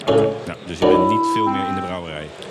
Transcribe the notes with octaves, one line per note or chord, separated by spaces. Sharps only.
A2 C#3 G#3
D#3 F#3 D4 E4
C4